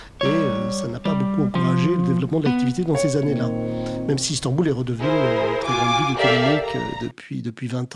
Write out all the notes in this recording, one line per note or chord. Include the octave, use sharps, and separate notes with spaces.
G3 C#5
G3
F3
B3
C#5
A#2 D#3 C4
E4 G#4 A#4 C5
F4 F#4 G#5 D6
G4 A4 A#4 D5 E5 F5
A#5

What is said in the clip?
et euh, ça n'a pas beaucoup encouragé le développement de l'activité dans ces années-là. Même si Istanbul est redevenu euh, une très grande ville économique euh, depuis, depuis 20